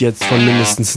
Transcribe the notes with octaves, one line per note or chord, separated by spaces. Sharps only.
G2
F#2
G#3
G#2